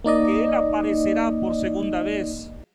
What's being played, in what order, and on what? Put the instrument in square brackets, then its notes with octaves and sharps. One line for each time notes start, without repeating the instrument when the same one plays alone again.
[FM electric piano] A#3 D#4 D5 D#5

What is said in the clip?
que Él aparecerá por segunda vez